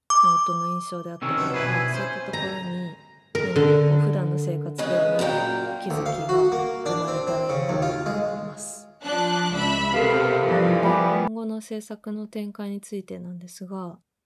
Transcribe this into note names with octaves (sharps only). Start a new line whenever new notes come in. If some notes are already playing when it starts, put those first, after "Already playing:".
D6
C3 D#3 C#4 E6
D3 F#3 B3
G2 B2 E3 E4 G#4 B4
G#5
C#4 C5
A#5
A#4
D3
C#3 G#3 G#4 B4
F#2 A#2 A#3 G5
D2
F5
F#4
A#3
D4
C4
C4
C#3
D#2
F4
G#3
F3 D4 F#6
C#2 E5 B5
C3 B3 G4 A4 A#4 F5
G2 E3 F3
G3 B3 G#5